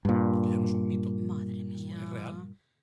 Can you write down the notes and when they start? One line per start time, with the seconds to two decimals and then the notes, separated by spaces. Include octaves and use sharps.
0.05 G2 A#2